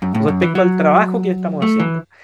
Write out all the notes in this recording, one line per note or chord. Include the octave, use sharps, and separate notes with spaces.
F#2
A2
F#2
E3
F#3
A3
E3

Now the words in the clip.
respecto al trabajo que estamos haciendo.